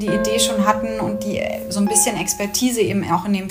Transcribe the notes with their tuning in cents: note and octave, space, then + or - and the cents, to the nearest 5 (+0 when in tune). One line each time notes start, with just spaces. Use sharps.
A3 +0 C5 +35
F#4 -15 G#5 +0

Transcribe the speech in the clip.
die Idee schon hatten und die äh, so ein bisschen Expertise eben auch in dem